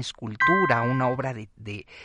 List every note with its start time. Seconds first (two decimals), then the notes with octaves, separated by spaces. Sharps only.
0.40 C6 G6 B6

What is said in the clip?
escultura, una obra de, de,